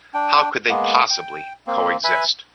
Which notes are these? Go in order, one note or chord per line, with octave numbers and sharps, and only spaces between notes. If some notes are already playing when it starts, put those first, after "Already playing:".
D4 G5
G#3 A#3 B3
G5
A#3 C4
B4 E5 G#5 B5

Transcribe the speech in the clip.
how could they possibly coexist?